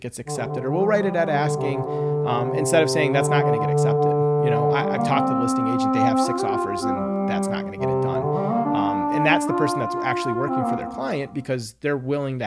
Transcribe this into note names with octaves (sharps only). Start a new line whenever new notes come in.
D3
C3
D3
C3
D3
F3
F3
G3
G3
D3
D3
C3
C3
D3
C3
D3
D3
D3
D3
D3
G3
A#3
C4
C4
F4
G4
F4
F4
C4
G3
C3
C3
D3
G3
A#3
D4
F4
F4
C4
A#3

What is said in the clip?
gets accepted, or we'll write it at asking, um, instead of saying that's not going to get accepted. You know, I, have talked to the listing agent; they have six offers, and that's not going to get it done. Um, and that's the person that's actually working for their client because they're willing to